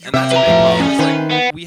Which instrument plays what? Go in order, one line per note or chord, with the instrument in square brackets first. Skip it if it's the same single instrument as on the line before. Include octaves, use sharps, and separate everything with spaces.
[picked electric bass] C3 [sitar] A#3 G4 E5
[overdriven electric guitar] B4 A#5
[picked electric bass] F2 A2 F3
[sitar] G3 A3 [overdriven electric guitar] C#4
[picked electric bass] D#3 [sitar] B4 C5
[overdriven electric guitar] B3